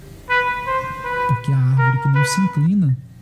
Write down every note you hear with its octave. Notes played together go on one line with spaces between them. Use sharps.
B4
C5
B4
A#4
B4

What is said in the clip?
Porque a árvore que não se inclina